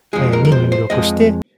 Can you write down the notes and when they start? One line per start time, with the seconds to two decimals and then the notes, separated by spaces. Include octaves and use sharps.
0.13 F2 F3 G#3 G#4
0.33 A#4
0.45 A#4
0.52 C5
0.72 C5
0.90 F2 F3 G#3 D#5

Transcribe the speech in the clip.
に入力して、